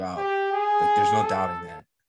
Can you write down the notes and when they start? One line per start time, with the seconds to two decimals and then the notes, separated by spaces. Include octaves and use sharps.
0.17 G4
0.53 G#4
1.21 A4